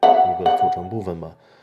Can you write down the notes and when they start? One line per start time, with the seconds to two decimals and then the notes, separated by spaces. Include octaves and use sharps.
0.03 E5 F#5
0.46 F#5